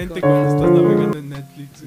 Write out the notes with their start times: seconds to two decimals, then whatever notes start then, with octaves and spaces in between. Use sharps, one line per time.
0.23 D3 C#5
0.43 D3
0.64 F3
0.84 G#3